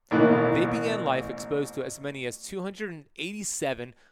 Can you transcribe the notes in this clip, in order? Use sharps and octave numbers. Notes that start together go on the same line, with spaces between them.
A1 B2 A#3 E4 F#6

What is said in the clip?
They began life exposed to as many as 287